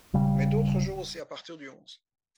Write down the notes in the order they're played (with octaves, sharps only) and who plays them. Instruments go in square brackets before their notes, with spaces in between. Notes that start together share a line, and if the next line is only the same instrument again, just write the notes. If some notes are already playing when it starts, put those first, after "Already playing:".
[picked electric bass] D#1 C#3 G3